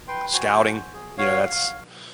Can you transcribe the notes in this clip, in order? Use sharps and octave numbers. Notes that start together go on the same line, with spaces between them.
B4 G5 C6
F#4 C5 G#5
G#4
F#4 C#5 F5
F5